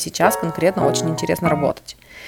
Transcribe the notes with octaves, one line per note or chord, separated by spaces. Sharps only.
A4 C5 C#5 F#5 A#5
B2 D#4 F#4 G#4
A#5
F1 F5 A#5 D#6 C#7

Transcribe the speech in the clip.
сейчас конкретно очень интересно работать.